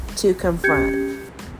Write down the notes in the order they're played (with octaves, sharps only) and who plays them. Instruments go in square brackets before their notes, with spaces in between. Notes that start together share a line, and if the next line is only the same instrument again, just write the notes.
[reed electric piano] C#4 G4 [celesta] G6 G#6 C#7